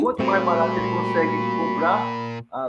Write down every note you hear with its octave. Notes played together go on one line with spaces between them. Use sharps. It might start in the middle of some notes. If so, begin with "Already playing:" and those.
A#2 G3 A3 C4 F#4 B5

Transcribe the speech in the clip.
quanto mais barato ele consegue comprar ah,